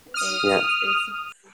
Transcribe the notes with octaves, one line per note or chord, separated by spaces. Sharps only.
D#6 F6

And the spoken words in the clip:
It's Yeah. it's